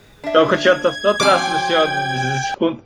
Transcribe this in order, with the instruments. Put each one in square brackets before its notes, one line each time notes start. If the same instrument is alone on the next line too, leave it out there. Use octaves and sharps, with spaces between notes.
[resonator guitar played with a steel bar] D4 E5 [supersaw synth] G#6
[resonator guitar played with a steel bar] F3 F#3 C4 [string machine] G5 [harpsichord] G#5 D6